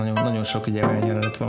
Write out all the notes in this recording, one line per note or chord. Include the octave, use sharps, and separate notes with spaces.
E5 B5 C#6 G6
G5
D3 F3 G3 A3 A#3 C4
F4
D6 D#6 G6 C7 E7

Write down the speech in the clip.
nagyon, nagyon sok ugye olyan jelenet van,